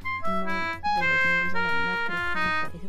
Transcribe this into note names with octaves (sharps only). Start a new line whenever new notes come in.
C6
E5
E4
G#5
C5
A#4
F4
D#4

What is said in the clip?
uno de los miembros de la banda, creo que me parece